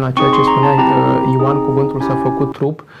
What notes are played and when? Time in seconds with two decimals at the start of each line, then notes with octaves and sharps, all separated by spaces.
0.17 C4 D#4 G#4 C#6
0.33 C6
0.47 A#5
0.63 A5
0.78 C4 E4 G4 A#5
1.40 C4 D#4 G#4
2.00 C#4 E4 G4 G#5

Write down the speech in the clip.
la ceea ce spunea uh, Ioan, cuvântul s-a făcut trup,